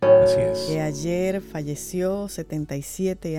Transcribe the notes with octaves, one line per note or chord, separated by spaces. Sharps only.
A2 D#3 F#3 C#4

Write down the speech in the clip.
Así es. Que ayer falleció, 77